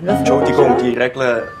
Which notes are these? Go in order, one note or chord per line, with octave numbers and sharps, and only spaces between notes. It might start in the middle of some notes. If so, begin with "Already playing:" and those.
F2 C#3 D#5 F#5
D#5 F#5
F#4 A#4
F4 G#4
F#4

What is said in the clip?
Le fromage. Entschuldigung, die Regel